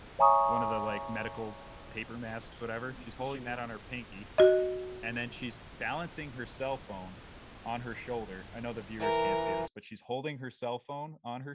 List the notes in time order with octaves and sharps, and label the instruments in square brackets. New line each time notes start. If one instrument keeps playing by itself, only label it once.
[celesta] C#5 E5 G#5 A#5 C#6 D#6
[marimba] F#4 D#5
[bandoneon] E3 [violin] A#4